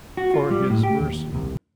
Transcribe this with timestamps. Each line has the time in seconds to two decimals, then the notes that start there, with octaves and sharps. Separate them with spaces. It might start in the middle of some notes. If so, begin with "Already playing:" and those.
0.17 F#4
0.34 F4
0.50 G3
0.70 A2
0.83 G4
0.99 D#2
1.35 C2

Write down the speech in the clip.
for his mercy.